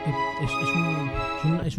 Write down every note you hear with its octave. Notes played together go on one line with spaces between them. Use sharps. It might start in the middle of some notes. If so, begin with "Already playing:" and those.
Already playing: C#4 E4 G#4
B5
C#4 E4 G#4 D#6
E6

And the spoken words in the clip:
eh, es, es, un, es, un- es